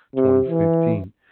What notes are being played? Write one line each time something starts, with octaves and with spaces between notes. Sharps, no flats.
C3
E3